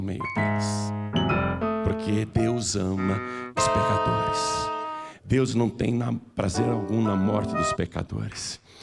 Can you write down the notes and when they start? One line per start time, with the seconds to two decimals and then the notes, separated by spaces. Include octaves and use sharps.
0.20 C6 C#7
0.37 G#2 E5 B6
1.13 E2 G#2 C3 F#3 F#7
1.29 F1 G3 G4 E6 D#7
1.61 A3 D#6
2.36 D#5 F5
2.96 B2
3.57 A3 D#4 C5
6.54 G3 D4 D#4 F#4 A4
7.04 B4 E5 B5
7.25 A3 C4
7.54 D#5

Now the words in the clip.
meio deles. Porque Deus ama os pecadores. Deus não tem prazer algum na morte dos pecadores.